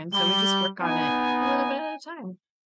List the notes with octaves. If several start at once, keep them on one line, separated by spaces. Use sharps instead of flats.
G3 G7
B3 D#4 G#5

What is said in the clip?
and so we just work on it a little bit at a time.